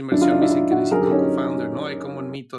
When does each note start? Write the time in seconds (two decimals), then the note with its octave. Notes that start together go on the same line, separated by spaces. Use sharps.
0.11 F#2 D#3 D4 E4
0.22 D#4 F4
0.31 D4
0.42 D4 E4
0.51 D#4 F4
0.71 E4 F#4
0.91 F#2 D3 G#4 A#4
1.01 G4 A4
1.11 C#4 D#4